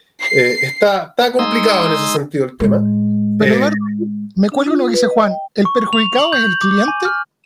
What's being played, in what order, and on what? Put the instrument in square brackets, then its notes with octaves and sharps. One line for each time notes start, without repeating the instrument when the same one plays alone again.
[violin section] C7
[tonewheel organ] G#3 D#4 C6 D#6 E6
[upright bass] A2 G#3
[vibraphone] D4
F4
B4
D#5
G5
[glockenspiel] C#6
F7
F#7
G6
D6
G#5
F6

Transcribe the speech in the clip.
eh, está, está complicado en ese sentido el tema. Pero, me cuelgo lo que dice Juan, ¿el perjudicado es el cliente?